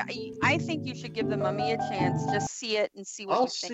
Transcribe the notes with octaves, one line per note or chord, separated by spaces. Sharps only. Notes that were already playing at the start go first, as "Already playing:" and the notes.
Already playing: C3 G3 A#3
A4
C3 D#3 F#3 A#3
D3 A3 C4 G4
D#5
F#5
G5
C3 D#3 A3 C4 A5
G5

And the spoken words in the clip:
I, I think you should give the Mummy a chance. Just see it and see what I'll you think.